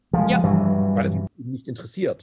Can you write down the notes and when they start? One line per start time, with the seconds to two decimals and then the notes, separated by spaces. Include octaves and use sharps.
0.13 F3 G#3
0.43 G2 E3 F#3